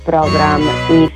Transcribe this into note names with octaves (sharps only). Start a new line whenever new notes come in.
F#2 F#3 C#5
B2 F#3 B4